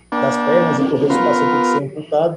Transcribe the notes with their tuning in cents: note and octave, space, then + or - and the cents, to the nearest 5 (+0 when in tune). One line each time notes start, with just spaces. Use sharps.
A#3 +45 D4 +0 G5 +0
B3 +15 F4 +10 A#4 +0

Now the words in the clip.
das pernas, e por vezes o paciente tem que ser amputado.